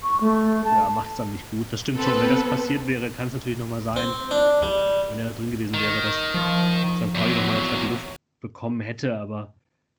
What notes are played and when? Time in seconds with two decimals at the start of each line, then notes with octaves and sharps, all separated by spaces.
0.03 C#6
0.21 A3
0.65 A5
1.96 B3 C4 A4 B4
3.96 C4
4.31 D4
4.62 G3
5.74 D#3
6.34 F3
7.15 E2 F#3